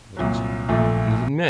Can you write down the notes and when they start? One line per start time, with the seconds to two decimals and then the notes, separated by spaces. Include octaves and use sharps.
0.17 C2 A#2 F#3
0.69 A#1 A#2 A3